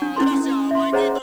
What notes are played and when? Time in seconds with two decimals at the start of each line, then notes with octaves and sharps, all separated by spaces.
0.02 D4
0.16 C#4 E4 A4 C6
0.71 E5 C6
0.93 G#4 C5 C#5 D#5 F#5 A#5